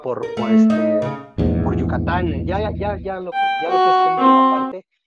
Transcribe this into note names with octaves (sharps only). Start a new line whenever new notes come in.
A#4
A3
D#4
C#3
A#1 E2 G#2
G5
F#4
C4